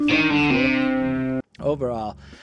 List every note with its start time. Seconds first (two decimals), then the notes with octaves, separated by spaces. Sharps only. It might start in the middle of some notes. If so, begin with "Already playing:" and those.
Already playing: D4
0.10 D#3
0.30 D3
0.50 C3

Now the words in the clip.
fucking cool. Overall,